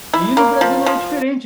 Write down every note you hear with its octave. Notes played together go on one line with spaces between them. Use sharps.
E4
A#3
F3
F3